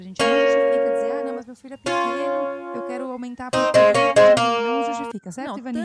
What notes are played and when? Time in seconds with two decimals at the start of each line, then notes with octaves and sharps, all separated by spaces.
0.20 A#3 C#4
1.86 C#4 F4
3.53 C4 D#4
3.74 G#3 C4
3.94 A#3 C#4
4.16 G#3 C4
4.37 A#3